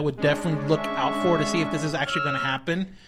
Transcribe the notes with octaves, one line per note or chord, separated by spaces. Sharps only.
G#3 C#4 D4
E5 C#6
C#5 E6 F6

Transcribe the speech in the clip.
would definitely look out for to see if this is actually going to happen